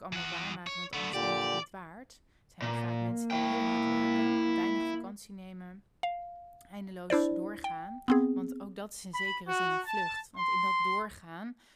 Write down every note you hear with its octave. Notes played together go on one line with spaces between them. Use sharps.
E3 F#5
C#5
D3 A3 B3
A#2 D3 G4 D5
A#2 A#3
E4 G5
F5
D4 E4 C5 D5
G5
B3 C4 G#4
B5
F#4
A5
C6